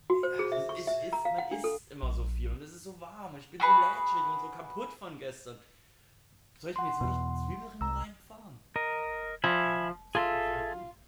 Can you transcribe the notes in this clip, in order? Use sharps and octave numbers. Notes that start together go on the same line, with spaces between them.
F#4
C5
G#4
E5
C#6
E5
A#5
F5
F#5
D4
A4
A#1
F#4 G#4 B4
F#5 C6
E2 B2
C2 A#5 E6
A#4 D#5
F3 E5 G#5 B5
F4 G#4 A4 E5